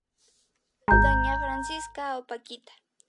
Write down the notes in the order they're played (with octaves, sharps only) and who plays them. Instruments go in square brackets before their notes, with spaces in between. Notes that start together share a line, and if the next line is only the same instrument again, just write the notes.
[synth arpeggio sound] G#1 G#3 [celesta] A#5 G6